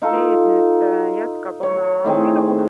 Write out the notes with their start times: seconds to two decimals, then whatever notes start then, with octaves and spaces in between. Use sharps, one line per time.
0.02 D#4 F4 A4
1.63 C#5
2.04 A2 D#3 C4 G#4